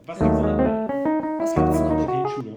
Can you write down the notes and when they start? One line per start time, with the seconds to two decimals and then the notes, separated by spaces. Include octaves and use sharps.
0.21 D#2 D#3 F#3 A3
0.43 G#3
0.59 C4
0.66 A3
0.89 C#4
1.05 D#4
1.23 D#4
1.40 E4
1.56 D#2 D#3 F#3 F#4
1.74 E4
1.91 D#4
2.08 F#4
2.25 G#4